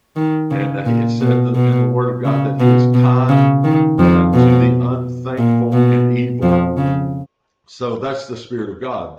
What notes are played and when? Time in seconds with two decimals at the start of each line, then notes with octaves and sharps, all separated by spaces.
0.16 D#3
0.51 C#3
0.86 A#2
1.20 B2
1.55 B2
2.25 C#3
2.60 B2
2.94 B2
3.29 C#3
3.64 D#3
3.99 F2 F3
4.34 B2
5.38 A#2
5.73 B2
6.42 F2 F3
6.77 C#3